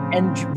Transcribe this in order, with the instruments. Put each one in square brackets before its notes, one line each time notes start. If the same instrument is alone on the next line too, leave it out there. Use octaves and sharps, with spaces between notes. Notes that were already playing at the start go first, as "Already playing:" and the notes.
Already playing: [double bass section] A2 F3 C4 [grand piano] C#3